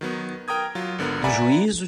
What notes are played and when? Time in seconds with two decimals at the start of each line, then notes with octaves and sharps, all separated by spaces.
0.01 D#3 F#3 B3
0.48 A#4 G5 A#5 D#6 G#6
0.75 F#3 F4
0.98 G#1 D3 B3 A#4
1.24 D5 E5 F#5 G#5 A#5 B5